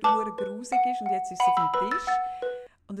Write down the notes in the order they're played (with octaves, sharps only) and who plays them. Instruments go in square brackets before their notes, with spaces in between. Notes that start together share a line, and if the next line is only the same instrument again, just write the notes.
[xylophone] B4 A5 D6
B4
F#5
F#5
F#5 B5
B5 E6
B4 B5 E6
E6 A6
F#5 E6 A6
B4